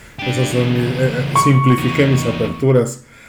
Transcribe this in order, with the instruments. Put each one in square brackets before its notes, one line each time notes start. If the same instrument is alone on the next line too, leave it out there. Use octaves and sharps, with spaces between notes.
[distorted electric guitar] D4 G4
C#3 E3
[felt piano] C#6
[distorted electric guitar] E2 D#4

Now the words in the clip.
Esas son mis. eh, eh, simplifiqué mis aperturas